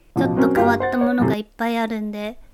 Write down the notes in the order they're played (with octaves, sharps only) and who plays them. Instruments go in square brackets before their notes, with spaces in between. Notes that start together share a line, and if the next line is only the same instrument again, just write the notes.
[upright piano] A1 B2 F3
F#3 C4 C#4 A#4
G1 F4 G4 A#4
C5 F#5 A6
C#5
F#2 A2 C3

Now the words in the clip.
ちょっと変わったものがいっぱいあるんで